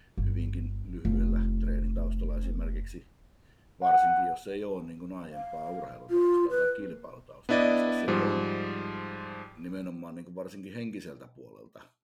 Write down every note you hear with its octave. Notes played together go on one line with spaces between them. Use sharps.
G1
F1
F#5
F5
F4
B4
B3 D4 E4 D5 D#5
G#2 F3 G3